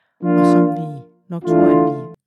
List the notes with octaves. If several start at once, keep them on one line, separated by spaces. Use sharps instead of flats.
F3 A#3 D4 F4
E3 A3 D4 F4